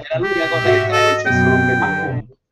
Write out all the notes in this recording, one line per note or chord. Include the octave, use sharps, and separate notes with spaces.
G4
G#2 F#4 E5
A4 D#5
F#2 B2 G5
D3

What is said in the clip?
Era l'unica cosa che te l'ha concesso non vedere. Appunto.